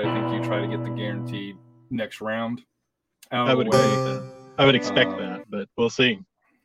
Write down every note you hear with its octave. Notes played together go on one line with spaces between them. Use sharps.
B2 E4 D5
C3 G4
B3 D4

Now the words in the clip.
I think you try to get the guaranteed next round out I of would the agree way with that. I would expect Um, that, but we'll see.